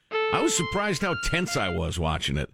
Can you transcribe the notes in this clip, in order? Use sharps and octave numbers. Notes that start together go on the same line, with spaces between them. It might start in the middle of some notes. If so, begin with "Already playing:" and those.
A4
C6
F6
F5